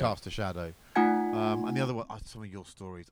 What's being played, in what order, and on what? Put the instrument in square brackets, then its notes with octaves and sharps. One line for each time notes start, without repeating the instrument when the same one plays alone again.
[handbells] A3 D#4 F4 F#5 G#5 G#6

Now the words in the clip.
cast a shadow. Um, and the other one, uh, some of your stories.